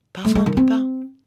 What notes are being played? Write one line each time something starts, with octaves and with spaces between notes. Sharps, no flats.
A3
G#3
D#3
C4